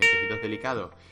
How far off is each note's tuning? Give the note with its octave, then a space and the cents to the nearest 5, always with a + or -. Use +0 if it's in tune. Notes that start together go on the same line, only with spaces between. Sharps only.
A#4 -20